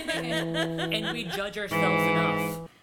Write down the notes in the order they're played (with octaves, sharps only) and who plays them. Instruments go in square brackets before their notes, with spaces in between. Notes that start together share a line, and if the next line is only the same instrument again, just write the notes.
[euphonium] E3
[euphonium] G#2 [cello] E3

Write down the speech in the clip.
and we judge ourselves enough.